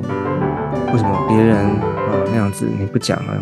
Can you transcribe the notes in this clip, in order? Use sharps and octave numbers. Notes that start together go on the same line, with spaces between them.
G2
D3 C5
D2 G4
D2 A4
C3 D5
D2 G5
D2 A5
C3 C6
A5
D2
D2
E3 G4
G2 A4
G2 C5
C3 D5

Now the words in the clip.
为什么别人啊那样子你不讲了？